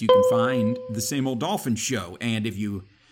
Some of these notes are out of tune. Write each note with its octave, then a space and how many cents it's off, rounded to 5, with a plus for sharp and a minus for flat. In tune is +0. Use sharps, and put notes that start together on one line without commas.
B4 +45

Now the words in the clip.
You can find the same old Dolphin show. And if you